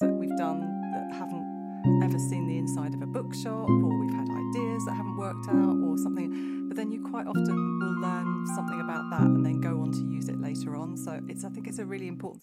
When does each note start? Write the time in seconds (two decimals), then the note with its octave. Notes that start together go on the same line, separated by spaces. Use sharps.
0.01 G3 C#4 F4 D#5
0.30 F5
0.62 G5
0.83 G#5
0.93 G5
1.84 C3 G3 C#4 F4 A#5
3.67 A#2 G#3 C4 F4 C6
3.91 A#5
4.13 A#5
4.30 A#5
4.36 C6
4.59 C#6
4.90 A#5
5.21 D#6
5.51 G3 C#4 F4
7.34 F3 A#3 F4 F6
7.51 C#6
7.57 D#6
7.81 F6
7.97 C6
8.04 C#6
8.26 C6
8.49 G5
8.68 F6
8.72 D#6
8.96 F6
9.18 C3 G3 C4 D#4 D#6